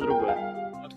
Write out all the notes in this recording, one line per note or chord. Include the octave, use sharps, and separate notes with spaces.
A#4
G5
G#4
F5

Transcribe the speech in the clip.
другое? Ну, это